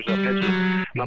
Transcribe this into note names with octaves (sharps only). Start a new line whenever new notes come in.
G3
F#3